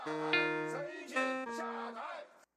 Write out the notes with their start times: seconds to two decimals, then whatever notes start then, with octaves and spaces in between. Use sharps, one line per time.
0.07 D#3
0.33 F4
1.16 C4
1.46 A#3